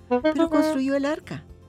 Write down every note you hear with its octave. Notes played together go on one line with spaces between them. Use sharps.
B3
D#4
E4
D#4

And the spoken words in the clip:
pero construyó el arca,